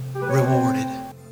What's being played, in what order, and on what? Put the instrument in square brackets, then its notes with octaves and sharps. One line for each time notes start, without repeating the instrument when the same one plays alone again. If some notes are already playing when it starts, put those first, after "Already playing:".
[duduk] G4
B4
C#5
C4